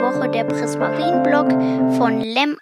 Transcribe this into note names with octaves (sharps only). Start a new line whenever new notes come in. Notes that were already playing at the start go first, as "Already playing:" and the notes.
Already playing: G3 D4 C5 D5
D3
D3
A3 C5
F5
C4
C5
C3
C3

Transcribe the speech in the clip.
Woche der Prismarin-Blog von Lem